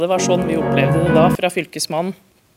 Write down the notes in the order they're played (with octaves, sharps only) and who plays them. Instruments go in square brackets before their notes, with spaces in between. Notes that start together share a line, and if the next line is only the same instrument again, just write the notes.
[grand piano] C#3 F#3 A#3 C#4
C#2 C#5
C#3 F#3 A#3 C#4 C#5
D#2 C#5
D#3 G#3 B3 B4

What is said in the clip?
Det var sånn vi opplevde det da, fra Fylkesmannen.